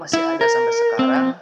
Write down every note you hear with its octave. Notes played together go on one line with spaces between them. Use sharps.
E4
A#4
C4